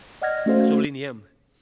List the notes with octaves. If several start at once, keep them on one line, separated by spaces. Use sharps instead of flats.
D5 D#5 F#5 F6 G#6 A#6
A3 C#4 F#4 A4 C5 F5